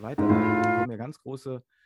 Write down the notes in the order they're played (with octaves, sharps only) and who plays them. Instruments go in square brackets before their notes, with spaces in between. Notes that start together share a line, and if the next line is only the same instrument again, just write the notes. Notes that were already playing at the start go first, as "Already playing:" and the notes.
[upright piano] G#2 [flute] E4
[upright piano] A2 [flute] F4